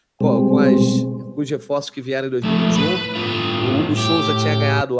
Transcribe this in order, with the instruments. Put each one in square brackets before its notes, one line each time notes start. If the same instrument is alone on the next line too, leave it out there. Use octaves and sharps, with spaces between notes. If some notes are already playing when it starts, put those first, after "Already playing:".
[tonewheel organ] B2 G3 G#3 C4
[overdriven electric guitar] F3 D#4 [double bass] A3
[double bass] A2 [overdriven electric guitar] B4 B5
[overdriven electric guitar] G2 F4
[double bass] A2
[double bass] A2 [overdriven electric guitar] G4